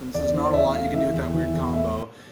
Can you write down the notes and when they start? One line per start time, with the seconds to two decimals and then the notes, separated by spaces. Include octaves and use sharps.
0.14 E2 D5
0.34 E3 C5
0.45 D5
0.54 E2 E5
0.74 A3 F5
0.94 E3 E5
1.14 E2
1.34 E3
1.54 E2
1.73 A3 E5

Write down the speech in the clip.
and so there's not a lot you can do with that weird combo.